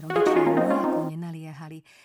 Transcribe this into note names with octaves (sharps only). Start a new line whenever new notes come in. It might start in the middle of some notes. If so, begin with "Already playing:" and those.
F#4
F4 G#4
D#4 F#4
C#4 F4
A#3 C#4
C4 D#4
C#4 F4
C4 D#4